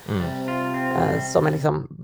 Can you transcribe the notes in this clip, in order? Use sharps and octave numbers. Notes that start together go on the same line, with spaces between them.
C3 G3
F4
C4
G3